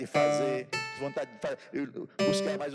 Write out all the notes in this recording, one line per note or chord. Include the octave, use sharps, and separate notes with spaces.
D3
A4
G3